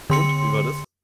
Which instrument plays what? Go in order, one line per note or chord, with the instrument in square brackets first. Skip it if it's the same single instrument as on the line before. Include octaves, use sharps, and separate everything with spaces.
[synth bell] D3 C6 C#7